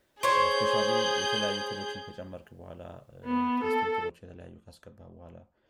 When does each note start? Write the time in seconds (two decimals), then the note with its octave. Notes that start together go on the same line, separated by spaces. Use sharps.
0.23 G#4 C5 C#5 G6
3.25 B3
3.64 A4